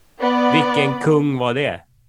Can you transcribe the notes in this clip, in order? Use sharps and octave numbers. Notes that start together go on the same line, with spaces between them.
B3 D5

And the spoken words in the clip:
Vilken kung var det?